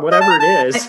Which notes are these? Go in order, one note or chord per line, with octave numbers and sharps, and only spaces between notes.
D#5
A5
A#5
A5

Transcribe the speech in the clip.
whatever it is.